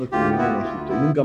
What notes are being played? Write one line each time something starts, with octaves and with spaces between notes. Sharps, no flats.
D2 F4 G4
B3
E4 F#4
D2
F4
D2
B3 E4